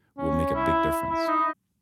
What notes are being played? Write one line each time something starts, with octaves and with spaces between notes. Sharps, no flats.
C#4
E4
E4
D#4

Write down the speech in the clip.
will make a big difference